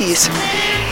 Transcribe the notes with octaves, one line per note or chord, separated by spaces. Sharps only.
E2
G4
G#4